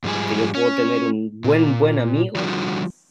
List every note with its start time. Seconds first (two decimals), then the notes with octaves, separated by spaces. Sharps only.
0.04 G#2 F3 G3 G#4
0.55 C#4
1.44 A#2
2.36 D3 F3 G3 F4 F#4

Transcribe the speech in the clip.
porque yo puedo tener un buen, buen amigo